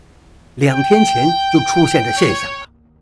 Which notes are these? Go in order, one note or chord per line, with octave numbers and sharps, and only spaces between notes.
G5
C#5